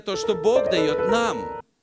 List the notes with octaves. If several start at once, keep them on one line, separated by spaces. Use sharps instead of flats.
A4
A#4
A4
A#4
C5 D5
C#5 D#5
A4 B4
A4 B4
A4 B4
A#4